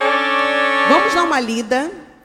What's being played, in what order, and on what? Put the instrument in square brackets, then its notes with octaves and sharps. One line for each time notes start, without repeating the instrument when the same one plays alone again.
[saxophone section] C#4 D4 A4 C#5 D5